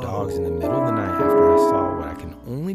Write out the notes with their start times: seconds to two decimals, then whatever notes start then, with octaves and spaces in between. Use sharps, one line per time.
0.13 C#3 A#4
0.63 C4 D4 E4
1.19 C#3 G#3 D4